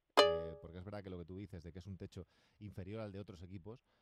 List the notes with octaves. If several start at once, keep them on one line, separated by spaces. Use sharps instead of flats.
G#4 D5